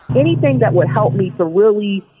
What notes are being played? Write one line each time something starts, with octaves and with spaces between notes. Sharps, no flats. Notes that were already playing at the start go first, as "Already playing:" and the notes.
B2 D3 F3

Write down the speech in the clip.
anything that would help me to really